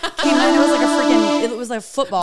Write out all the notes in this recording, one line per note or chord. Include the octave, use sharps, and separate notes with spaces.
D4 E4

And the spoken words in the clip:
came in. It was like a freaking, it was like a football.